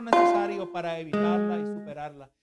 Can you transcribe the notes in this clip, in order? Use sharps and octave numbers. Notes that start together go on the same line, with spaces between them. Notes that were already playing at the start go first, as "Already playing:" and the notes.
F4
G#3